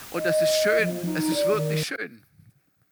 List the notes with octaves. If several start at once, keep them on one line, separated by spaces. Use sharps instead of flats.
D#5
F3
D#4
D5
D#3